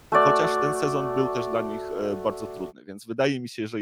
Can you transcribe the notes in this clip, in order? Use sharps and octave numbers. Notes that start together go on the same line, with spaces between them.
A3 F#4 D5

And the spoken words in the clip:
chociaż ten sezon był też dla nich e, bardzo trudny, więc wydaje mi się, że